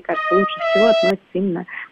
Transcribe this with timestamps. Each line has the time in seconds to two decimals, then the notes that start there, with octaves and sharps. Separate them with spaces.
0.13 D#5
0.61 E5